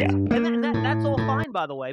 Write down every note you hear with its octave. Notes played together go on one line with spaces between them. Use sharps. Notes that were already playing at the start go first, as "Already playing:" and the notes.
Already playing: G2
A#3
A2
A2